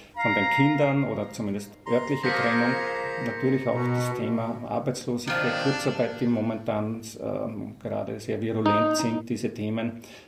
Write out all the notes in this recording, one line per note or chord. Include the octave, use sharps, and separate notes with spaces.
F5 A#5
A#5 C6
F3 A#3 G#4 C5 A#5 A#6 B6 C#7
B2 A#5
D#3 F3 D4
D#4